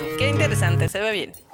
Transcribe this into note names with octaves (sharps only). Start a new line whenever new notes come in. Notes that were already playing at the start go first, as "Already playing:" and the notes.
Already playing: D#3
G#2
C#3
G#2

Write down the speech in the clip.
Qué interesante, se ve bien.